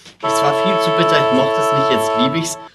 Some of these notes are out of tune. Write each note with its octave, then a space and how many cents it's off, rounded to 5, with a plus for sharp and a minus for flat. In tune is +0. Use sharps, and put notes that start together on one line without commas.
E4 +0 A4 +0 C#5 +0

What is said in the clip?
Es war viel zu bitter, ich mochte es nicht, jetzt liebe ich's.